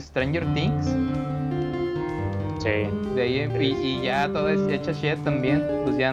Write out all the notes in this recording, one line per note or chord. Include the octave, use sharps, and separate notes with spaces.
F2
D3
F2
C4
D3
C4
F4
F4
D#3
G2
D#3
G2
G#3
G4
A#2
G4
F4
G3
G3
G3
D3
D3
D3
D4
D4
G#4